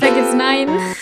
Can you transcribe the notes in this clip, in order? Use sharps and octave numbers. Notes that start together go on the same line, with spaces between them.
C4 F4 G4 A4 B4
F#3 A#5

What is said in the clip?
sag jetzt nein.